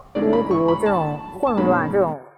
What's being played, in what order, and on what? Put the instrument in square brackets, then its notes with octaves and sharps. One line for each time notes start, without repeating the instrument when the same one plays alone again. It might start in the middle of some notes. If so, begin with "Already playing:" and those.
[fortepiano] D3 G#3 C#4 E4 D5
B5
C#6
B5
A5
A5
B2 G#3 C#4 B5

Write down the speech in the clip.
孤独，这种混乱，这种